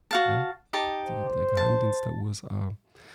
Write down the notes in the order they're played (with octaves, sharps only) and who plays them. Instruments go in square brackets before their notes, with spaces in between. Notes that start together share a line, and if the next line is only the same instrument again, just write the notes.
[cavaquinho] F#4 F5 A5
D#4 G4 A5
[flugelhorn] C5
[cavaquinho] A5